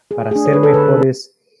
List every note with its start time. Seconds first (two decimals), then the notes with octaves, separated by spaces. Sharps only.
0.11 G#4
0.31 A3 D4 G#4
0.46 C#5
0.53 B4
0.63 A4
0.74 D3 B4